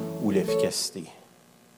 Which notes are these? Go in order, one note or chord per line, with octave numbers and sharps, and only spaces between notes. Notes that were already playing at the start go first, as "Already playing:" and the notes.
Already playing: F#2 E3 A3 C#4
A4 C#5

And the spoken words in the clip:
ou l'efficacité.